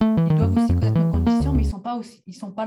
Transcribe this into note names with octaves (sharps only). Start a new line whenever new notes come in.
A3
E3
D#3
F#2
A#3
F2
A2
E3
E2
A#3
D2
C#2